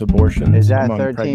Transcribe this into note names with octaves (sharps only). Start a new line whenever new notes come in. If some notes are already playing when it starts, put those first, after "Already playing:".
G3
F2
G#3
A3
G#2